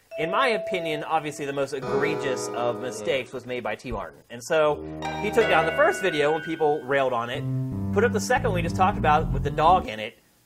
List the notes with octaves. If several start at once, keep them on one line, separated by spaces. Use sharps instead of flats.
E5
G#2 B2
D#2
G5 A#5
B4 C#5 E5 F#6 C#7 F7
G6 G7
C3
G2
A1
G2
A#1
F1
D3
D2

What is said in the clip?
in my opinion, obviously the most egregious of mistakes was made by T. Martin. And so he took down the first video when people railed on it, put up the second one we just talked about with the dog in it.